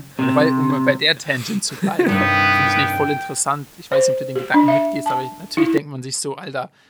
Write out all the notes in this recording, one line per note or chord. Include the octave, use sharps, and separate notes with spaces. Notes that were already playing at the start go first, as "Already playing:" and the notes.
C3
G2 C3 D#3 B3 G5
C5
G4
D4
E5
A5
E4